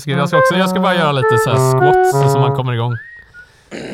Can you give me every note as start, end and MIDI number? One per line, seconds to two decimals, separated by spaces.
0.11 0.25 53
0.33 0.51 72
0.52 1.07 54
1.22 1.44 69
1.50 1.75 48
1.80 2.12 66
2.13 2.58 49